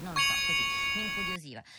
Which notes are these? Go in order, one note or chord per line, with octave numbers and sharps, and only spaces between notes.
C#6 G#6 C#7 F7 F#7